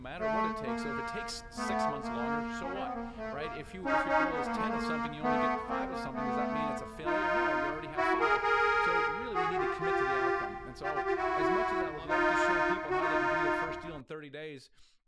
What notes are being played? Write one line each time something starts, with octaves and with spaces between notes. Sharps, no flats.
A3
A#3
A3 B3
A#3
C#4
C4
B3
A#3
A3
A#3
C#4 D#4
C#4 D#4
B3
A#3
A3
A#3
A3 B3
A#3 C4
A#3
A3 B3
D#4 F4
E4 F#4
G#4 A#4
G#4 A#4
F#4 G#4
F#4
F4 G4
F4 G4
F4 G4
F4 G4
F4 G4
E4 F#4
D#4 F4
F#4
D#4 F4